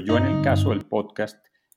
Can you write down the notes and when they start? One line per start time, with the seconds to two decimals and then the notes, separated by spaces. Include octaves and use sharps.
0.09 G2 D#4
0.31 D3 G3 C4
0.51 G2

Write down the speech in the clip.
yo en el caso del podcast